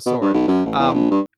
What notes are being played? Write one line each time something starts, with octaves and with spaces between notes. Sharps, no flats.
B2
G2
B1
F#2
A1
E2
A#1
G2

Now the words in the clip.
sword um